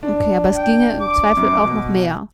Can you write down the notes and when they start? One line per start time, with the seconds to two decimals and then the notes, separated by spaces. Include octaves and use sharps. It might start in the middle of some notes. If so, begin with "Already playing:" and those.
0.03 D4
0.56 G5
1.01 D6
1.37 F#2
1.63 B2